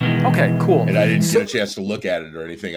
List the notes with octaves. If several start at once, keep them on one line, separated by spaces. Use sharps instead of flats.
B2 D#3 E3 G#3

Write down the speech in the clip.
okay, cool. and I didn't So- get a chance to look at it or anything.